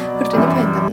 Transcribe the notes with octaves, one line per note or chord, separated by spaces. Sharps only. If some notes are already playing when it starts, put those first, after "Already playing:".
Already playing: B2 F#3 D5
F#2 E3 G3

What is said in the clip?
kurczę, nie pamiętam.